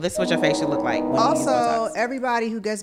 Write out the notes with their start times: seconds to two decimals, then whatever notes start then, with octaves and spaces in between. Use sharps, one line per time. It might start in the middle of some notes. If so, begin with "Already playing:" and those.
0.15 E2 D#3 G#3 B3 D#4 D#5
0.41 C#5
0.67 C#5
0.93 D#5
1.12 E5
1.31 D#5
1.50 D#5